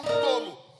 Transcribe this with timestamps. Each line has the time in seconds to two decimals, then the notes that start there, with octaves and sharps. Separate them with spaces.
0.03 D#4
0.06 D5
0.09 A#4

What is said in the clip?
um tolo.